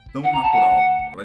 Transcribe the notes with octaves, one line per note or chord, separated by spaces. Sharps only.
F#5
A#5
A5
F#5